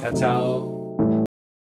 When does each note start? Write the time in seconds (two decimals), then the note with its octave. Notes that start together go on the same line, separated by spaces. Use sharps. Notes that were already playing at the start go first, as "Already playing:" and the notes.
0.11 C3 F#3 A3 D#4
0.99 A2 E3 G3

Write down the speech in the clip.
Chao, chao.